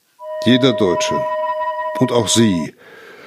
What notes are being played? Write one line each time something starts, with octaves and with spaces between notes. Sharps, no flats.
D#5 B5